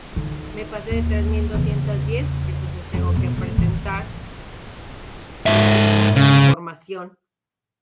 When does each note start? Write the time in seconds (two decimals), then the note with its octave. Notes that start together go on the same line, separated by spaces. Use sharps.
0.16 D3 D#4
0.91 D#2
1.54 E2 C#3
2.94 F2
3.16 B2
3.38 A2
3.58 E3
5.46 G#2 E5
6.16 C#3